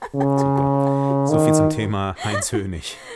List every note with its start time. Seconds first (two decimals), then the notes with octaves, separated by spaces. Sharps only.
0.15 C#3
1.30 D#3